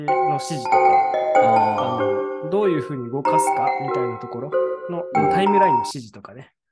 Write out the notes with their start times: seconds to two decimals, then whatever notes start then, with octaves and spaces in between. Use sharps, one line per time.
0.08 F#4 C5 G5
0.65 A5
0.72 F#4 A4 C5 G5
0.85 G5
0.93 F#5
1.14 D#5
1.35 D4 A4 C5 G5
1.56 A5
1.78 D6
1.98 D4 G4 C5
2.63 F#4 A#4
3.25 D#4 G4 C5 A#5
3.47 G5
3.67 F#5
3.88 F#4 A#4
4.52 F#4 A4 C5
5.15 D4 G4 A#4 G5
5.47 A#5
5.63 A#5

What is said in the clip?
の指示とか、あのどういうふうに動かすかみたいなところの、うん、タイムラインの指示とかね。